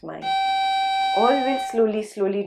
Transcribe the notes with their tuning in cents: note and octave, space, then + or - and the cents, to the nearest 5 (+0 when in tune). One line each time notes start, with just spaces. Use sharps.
G5 -20